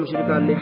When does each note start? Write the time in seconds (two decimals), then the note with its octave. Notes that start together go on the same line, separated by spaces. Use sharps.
0.14 A2 F3 A#3 D5 F5